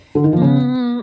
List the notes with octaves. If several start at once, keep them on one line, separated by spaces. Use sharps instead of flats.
D3
D#3
F3
C#3